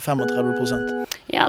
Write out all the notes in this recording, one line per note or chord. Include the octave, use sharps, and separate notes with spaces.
B3 G#4 F#5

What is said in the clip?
35% Ja,